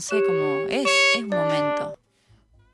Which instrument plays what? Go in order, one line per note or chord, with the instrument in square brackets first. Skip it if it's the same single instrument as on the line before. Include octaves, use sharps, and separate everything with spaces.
[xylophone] G4 F#6 E7 [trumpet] C#5
[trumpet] C#5 [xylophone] C#7 E7
[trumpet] D4 [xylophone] D5